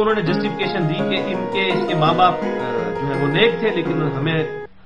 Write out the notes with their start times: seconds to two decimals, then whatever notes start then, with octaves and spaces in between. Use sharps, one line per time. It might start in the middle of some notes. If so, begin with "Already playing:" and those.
Already playing: A#4
0.09 G#4 G#5
0.26 C#3 G#3 A#4 A#5
0.44 G#4 G#5
0.62 D#2 F4 F5
0.81 D#4 D#5
0.98 C#3 G#3 C#4 C#5
1.16 B3 B4
1.34 B2 A#4
1.52 A#4
1.70 G#3 B3 F4 F#4 B4 F5
1.88 D#4 D#5
2.06 B2 B3 B4
2.24 A#4
2.42 G#3 B3 F#4 G#4 B4
2.59 A#4
2.78 F2 G#4
2.95 A#4
3.13 C#3 F3 G#4
3.31 A#4
3.49 F2 A#4
3.67 B3 B4
3.85 C#3 F3 G#4
4.04 A#4
4.14 A#4
4.21 B2 G#4
4.39 G#4